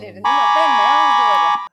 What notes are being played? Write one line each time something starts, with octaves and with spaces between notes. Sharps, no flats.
G#5 A#5 B5 C#6 D6